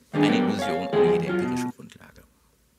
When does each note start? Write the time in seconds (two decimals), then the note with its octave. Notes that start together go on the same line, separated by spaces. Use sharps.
0.13 D#3 G3 D4 G#4
0.26 F#3 G3 B3 A#4 D5
0.59 C#5 F5
0.93 E3 F3 G3 G#3 G#4
1.27 F#3 F4
1.42 B2